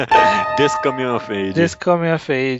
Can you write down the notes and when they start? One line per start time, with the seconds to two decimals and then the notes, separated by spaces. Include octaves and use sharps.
0.11 D#5 A5